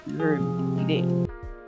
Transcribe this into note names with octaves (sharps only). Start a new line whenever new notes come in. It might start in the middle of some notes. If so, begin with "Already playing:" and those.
F3 G#4
C3
C3
G#3
F3